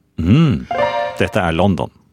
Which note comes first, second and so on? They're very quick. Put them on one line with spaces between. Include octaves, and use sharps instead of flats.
F5 C5 D5 A#5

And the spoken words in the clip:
Mm. Dette er London.